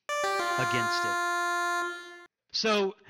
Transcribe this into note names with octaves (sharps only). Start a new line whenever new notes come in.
D5
G4
F4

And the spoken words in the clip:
against it. So